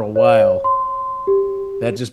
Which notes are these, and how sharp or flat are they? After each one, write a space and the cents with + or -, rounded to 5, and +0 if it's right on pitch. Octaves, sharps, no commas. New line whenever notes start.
C#5 -25
C6 -15
G4 +5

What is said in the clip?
a while, that just